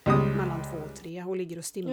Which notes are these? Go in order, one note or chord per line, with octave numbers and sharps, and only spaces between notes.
C#2 G3 G#3 D#6